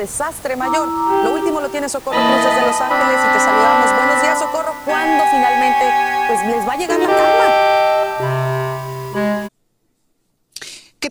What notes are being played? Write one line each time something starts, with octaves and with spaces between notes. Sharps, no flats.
E4 A#5 D6
G4
E3 A#3 D#5 A5 B5
C4 D4 B5
B3 G4 C#5 G#5
D#4 F4 F#4 A4
G4 D#5 A5 E6
C3 G4 B5
G#3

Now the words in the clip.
desastre mayor. Lo último lo tiene Socorro Cruz desde Los Ángeles y te saludamos. Buenos días, Socorro. ¿Cuándo finalmente pues les va a llegar la calma? ¿Qué